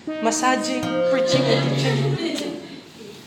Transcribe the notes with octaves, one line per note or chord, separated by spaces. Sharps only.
D#4
F3
C#3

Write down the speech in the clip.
Massaging, preaching, and teaching.